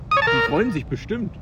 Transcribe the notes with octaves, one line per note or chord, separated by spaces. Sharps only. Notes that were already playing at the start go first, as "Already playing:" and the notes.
D#6
C#5
A5
A#4